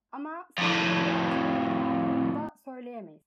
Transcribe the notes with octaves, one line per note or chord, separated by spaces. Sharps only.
F2 A2